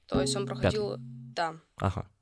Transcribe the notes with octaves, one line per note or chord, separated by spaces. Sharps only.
C3 A#3 C4 G#4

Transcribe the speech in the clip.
То есть он проходил... Да, Ага.